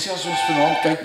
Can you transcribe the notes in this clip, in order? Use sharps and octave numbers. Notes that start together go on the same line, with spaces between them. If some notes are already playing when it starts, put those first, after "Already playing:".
F#5 G5 A5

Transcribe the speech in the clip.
sê as ons vanaand kyk